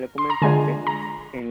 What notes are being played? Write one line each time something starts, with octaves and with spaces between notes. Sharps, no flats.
C6
A#5
D3 G#3 D4 F4 G#5
A#5